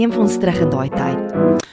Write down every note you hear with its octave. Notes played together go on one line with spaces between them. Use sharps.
F#3 A#3 D4 F#4
A2 F#3 B3
F3 G#3 C4 F4 A4
G#2 E3 G3 B3 E4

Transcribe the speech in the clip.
Neem vir ons terug in daai tyd.